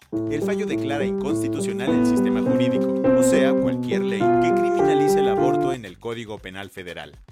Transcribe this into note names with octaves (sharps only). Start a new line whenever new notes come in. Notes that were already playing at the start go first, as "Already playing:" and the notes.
A2
G3
A2
G3
A2
G3
A2 B3
G3
B2 C4
G3
B2 C4
G3
B2
G3
B2 F4
G3
D3 G4
G3
D3 F4